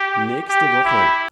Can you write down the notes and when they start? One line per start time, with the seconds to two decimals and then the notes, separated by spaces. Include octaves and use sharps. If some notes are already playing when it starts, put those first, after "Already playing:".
Already playing: G4
0.49 G4
0.85 E4